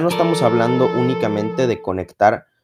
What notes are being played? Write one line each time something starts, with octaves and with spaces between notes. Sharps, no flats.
F3 A4 A#4 D5